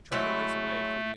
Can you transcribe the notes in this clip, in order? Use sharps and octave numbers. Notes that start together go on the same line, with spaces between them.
F#3 G#3 A3 E4